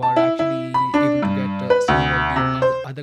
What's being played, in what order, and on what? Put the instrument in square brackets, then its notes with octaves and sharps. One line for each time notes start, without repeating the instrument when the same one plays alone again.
[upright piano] A5
E4
E4
B5
D4
G2
B4
D2
C3
C5